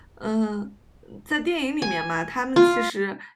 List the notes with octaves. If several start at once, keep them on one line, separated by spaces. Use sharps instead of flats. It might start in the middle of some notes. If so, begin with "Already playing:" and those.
G#5
F4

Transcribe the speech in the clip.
嗯，在电影里面嘛，他们其实